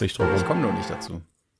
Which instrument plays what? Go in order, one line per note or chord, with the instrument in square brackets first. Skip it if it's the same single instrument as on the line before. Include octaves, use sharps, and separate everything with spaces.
[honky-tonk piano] A2 F3 G4 [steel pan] A#4